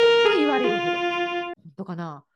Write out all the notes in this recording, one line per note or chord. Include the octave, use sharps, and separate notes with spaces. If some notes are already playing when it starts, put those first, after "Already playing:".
Already playing: A#4
G#4
F4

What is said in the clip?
と言われるほど。本当かな？